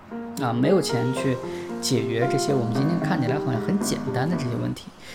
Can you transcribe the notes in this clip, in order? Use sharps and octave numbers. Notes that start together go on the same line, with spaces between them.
A#3
C#3
A#3 G#4
C3 A#4
F2 C5
F3
A#3
C3
G3 F4
G#2
G#1
D#3
G3
G#2
G1
G2
G1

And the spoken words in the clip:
啊，没有钱去。解决这些我们今天看起来好像很简单的这些问题，